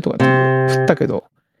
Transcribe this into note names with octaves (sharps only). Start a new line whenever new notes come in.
C3